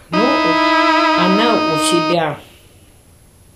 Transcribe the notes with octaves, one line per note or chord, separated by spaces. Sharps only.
D#4 E4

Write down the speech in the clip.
Но она у себя